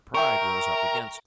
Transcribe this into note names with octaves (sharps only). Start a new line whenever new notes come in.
A#4 E5 G5 C#6